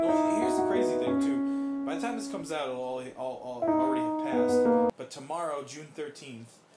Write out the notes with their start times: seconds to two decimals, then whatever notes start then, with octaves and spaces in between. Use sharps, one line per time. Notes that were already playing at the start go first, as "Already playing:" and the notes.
Already playing: E4
0.09 D#4
0.25 E4
0.42 F#4
0.58 F#4
0.74 B3
1.07 C#4
3.62 E4
3.68 D#4
4.33 B3
4.49 B3
4.65 A#3